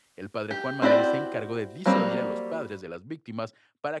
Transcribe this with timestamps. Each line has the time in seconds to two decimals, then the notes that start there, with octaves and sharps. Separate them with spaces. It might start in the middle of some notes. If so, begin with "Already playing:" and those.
0.51 G4
0.82 C4 E4 F#4 G4 D5
1.86 F#3 G3 A#3 C4